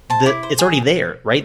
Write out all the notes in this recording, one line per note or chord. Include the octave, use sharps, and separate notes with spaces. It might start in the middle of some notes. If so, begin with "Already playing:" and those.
C5 A5
E4 D6
C5
G#4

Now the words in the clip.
The it's already there, right?